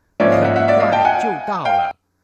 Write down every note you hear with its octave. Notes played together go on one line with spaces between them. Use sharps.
G#2 F3 A#3 C#4 D5 E5
D#5 F5
E5 F#5
E5 F#5
D5 E5
D#5 F5
G5 A5
F#5 G#5
F5 G5